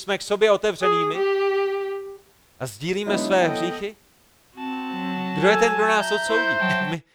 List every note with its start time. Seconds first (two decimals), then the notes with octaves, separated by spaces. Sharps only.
0.82 G#4
1.15 G4
3.07 D3 F#3 G#3 B3 D#4 E4
3.41 B3 A4 D#5 G5
4.55 C4 F#4 A5
4.92 F#3
5.43 A4 G#5
5.93 E5 A#5 G6
6.29 E4 C5
6.60 F#3 G5 A5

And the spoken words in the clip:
jsme k sobě otevřenými a sdílíme své hříchy? Kdo je ten, kdo nás odsoudí? My,